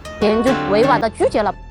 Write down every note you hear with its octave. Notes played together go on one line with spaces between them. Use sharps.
D#5
F#4
D3 F#3 C4 F4 G4
D#3 G3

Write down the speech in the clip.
别人就委婉的拒绝了。